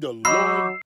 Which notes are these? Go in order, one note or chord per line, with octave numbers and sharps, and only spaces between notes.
F#3 D#5 B5 C#6 D6 E6 G6 C7